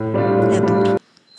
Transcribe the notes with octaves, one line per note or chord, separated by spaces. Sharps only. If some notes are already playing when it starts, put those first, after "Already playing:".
Already playing: A2
G3 D4 F4
A2
G3 D4 F4